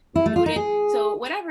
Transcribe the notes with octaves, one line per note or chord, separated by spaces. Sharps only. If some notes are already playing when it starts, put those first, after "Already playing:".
E4
A3
F4
D#4
G#4